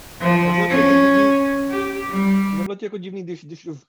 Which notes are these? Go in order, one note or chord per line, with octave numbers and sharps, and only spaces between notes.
F3
C#4
G4
G3